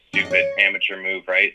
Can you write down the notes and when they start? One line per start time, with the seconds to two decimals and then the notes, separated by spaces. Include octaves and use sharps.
0.13 D4
0.19 F5
0.25 D#5
0.31 C#5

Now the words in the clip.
Stupid amateur move, right?